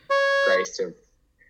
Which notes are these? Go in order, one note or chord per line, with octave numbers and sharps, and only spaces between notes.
C#5